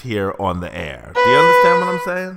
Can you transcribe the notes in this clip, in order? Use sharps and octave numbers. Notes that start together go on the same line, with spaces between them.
B4